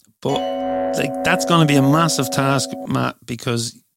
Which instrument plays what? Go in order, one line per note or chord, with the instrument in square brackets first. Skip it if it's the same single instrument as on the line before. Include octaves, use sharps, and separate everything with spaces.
[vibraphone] C4 B4 C#5 E5 F#5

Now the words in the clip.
But like that's going to be a massive task, Matt, because